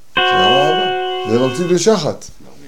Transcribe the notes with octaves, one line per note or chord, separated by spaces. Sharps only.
F#4 C5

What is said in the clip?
חיי העולם הבא. והם רוצים לשחת.